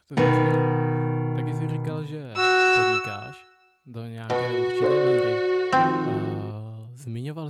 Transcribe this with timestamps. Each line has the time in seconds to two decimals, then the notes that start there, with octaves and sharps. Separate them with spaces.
0.17 B2 D#3
2.37 F#4 E6
4.30 B2 F#4
4.82 A4 C5 D5
5.72 D#3 F3 C4